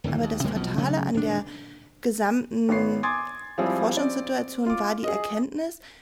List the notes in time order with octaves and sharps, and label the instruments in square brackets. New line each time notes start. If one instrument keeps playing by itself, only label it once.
[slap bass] D1 G1 D#2 E3
D#2
D2 C3 G#3 A#3
B1 B2 F3
C#3 F#3 A3
D#1 D4
[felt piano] G#1 B3 C#5 C7
G#5 C6 D6 D#6 G#6 A6
F3 G3 G#3 C4 E4 G#4
C4 D5
F4 D6
G#4 D#5